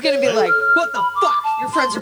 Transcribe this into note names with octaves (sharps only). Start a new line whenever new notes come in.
C#5
A4
F6
B5
D6
A5
C6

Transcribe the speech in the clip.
going to be like, "What the fuck? Your friends are